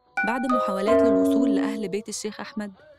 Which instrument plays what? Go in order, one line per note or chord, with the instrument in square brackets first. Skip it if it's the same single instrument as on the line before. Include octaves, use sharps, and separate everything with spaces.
[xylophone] G5 F#6 D7
C5 D#5 D#6
[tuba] C#4 [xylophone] A#4 E5 C6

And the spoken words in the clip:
بعد محاولات للوصول لأهل بيت الشيخ أحمد